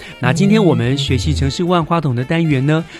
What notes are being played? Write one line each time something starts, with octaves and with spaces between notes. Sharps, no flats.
E3
D3
E3
C#3
F#2
E2